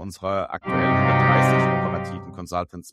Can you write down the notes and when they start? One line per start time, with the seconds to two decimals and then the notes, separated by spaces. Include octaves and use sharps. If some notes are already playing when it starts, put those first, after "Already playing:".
0.66 G2 C3 F#3 D#4 G4 F5